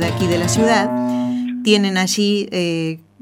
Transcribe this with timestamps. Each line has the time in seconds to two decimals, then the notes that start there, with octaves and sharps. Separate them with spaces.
0.02 A2
0.08 A#2
0.20 A#2
0.32 A2
0.43 A#2
0.56 B2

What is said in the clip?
de aquí de la ciudad. Tienen allí eh,